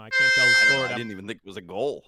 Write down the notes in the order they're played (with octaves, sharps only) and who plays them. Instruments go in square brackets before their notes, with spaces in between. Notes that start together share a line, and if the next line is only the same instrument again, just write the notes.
[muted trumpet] C5